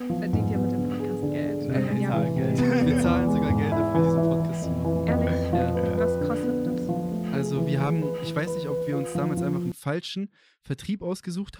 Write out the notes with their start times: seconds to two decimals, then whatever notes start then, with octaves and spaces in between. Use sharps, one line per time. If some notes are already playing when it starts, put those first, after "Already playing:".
Already playing: B3
0.10 F3
0.33 G#2
0.55 B3
0.78 D3
1.00 G#4
1.23 D3
1.46 G#4
1.68 C3
1.90 G#3
2.13 E3
2.36 C3
2.58 B3
2.81 E2
3.04 E2
3.27 G#3
3.49 G#2
3.72 E4
3.94 E3
4.17 E4
4.40 E3
4.62 F2
4.85 E3
5.08 F2
5.30 B4
5.53 F3
5.75 B4
5.98 B4
6.21 D3
6.43 B3
6.66 F3
6.89 F3
7.12 A3
7.34 G#4
7.56 E3
7.79 G#4
8.02 B4
8.24 E3
8.47 B4
8.70 B4
8.92 F4
9.15 F3
9.37 F3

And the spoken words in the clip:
Verdient ihr mit dem Podcast Geld? Nein, wir ja, zahlen? Geld. wir zahlen sogar Geld dafür, diesen Podcast zu machen. Ehrlich? Ja. Ja. Was kostet das? Also wir haben, ich weiß nicht, ob wir uns damals einfach einen falschen Vertrieb ausgesucht